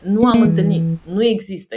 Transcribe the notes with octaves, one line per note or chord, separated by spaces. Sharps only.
B3
A#3
E3